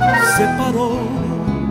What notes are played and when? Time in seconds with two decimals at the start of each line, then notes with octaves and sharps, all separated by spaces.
0.01 F#5
0.07 C5
0.13 A#5
0.19 A#4
0.25 G5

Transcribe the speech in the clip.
separou.